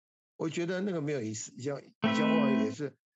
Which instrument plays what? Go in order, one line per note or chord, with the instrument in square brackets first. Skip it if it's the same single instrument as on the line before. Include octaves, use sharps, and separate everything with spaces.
[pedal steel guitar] A3 C4 B4 E5